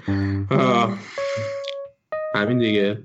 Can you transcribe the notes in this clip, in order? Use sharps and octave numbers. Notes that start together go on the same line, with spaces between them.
G2
G3
C#5
D#5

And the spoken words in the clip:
آه، همین دیگه.